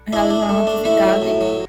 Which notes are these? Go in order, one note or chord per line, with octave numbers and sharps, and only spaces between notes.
D4 E4
D4
A3
D4
A3 E4
F#3
A2
F#3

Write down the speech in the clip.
realizar uma atividade